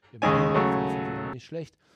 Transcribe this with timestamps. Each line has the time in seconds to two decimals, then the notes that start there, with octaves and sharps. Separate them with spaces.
0.22 D#2 C#3 G#3 G#5
0.54 C#3 F#3 A3